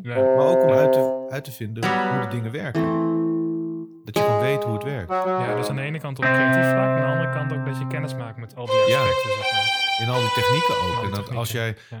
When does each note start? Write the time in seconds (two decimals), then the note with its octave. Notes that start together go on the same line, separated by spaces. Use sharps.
0.16 C3
1.83 F#3 G3 B3
2.75 E3 A3 C4
4.16 G#3
5.10 F#3
5.25 F#3
5.45 G#2
6.22 C3 C4
8.69 C5
9.43 G5
10.13 B4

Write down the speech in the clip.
ja. Maar ook om Ja. uit, te, uit te vinden hoe de dingen werken. Dat je gewoon weet hoe het werkt. ja, dus aan de ene kant op creatief vlak, maar aan de andere kant ook dat je kennis maakt met al die Ja. aspecten, zeg maar. In al die technieken ook. En dat als jij ja.